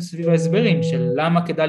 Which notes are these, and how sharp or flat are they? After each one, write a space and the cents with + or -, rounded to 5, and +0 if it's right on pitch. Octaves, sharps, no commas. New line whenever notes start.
E3 -5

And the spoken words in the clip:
סביב ההסברים של למה כדאי